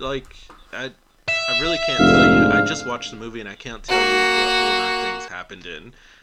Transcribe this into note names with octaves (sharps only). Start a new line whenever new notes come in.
E5
F1 G#2 D3 F5
A#3 F#4